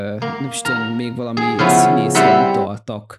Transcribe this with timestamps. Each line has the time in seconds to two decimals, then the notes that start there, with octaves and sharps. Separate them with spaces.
0.22 A#3
0.65 A#4 A#5
1.37 G#4
1.59 C#3 F3 B3 E4
2.15 G3 C4 E4 E5 F#5 B5